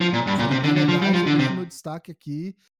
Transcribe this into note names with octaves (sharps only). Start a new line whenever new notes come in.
F3
A#2
G2
A#2
C3
D3
D3
F3
G3
F3
D3
C3